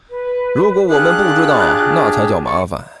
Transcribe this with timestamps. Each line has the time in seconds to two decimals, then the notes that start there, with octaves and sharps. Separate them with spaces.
0.10 B4
0.90 D4 F4 G4 G#4 F#6
2.45 D5 C#6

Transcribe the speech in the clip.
如果我们不知道，那才叫麻烦。